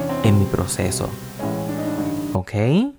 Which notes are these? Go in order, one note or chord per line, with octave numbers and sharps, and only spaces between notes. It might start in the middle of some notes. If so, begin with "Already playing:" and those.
Already playing: E2 C3 E3 C#4 D4
C4
C#2 B2 G3
C2 B2 G3
A1 A2 E3 G#3 C#4
D4
D#4
D4
A1 G2 D3 D#4